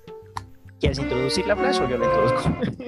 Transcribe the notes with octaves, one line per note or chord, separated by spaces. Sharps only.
D4 A#4
F#3 A3 F#4 C#5
B2 D3 F4 C5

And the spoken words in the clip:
¿Quieres introducir la Flash o yo la introduzco?